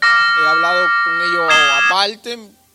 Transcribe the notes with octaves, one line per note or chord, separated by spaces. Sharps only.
D6 F6 A#6 C#7
D#6 G#6 C7 E7 G7